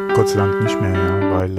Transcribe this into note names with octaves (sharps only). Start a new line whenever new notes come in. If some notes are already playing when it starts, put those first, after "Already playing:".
Already playing: G3
G4
G3
E4
G3
D4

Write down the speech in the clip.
Gott sei Dank nicht mehr, ja, weil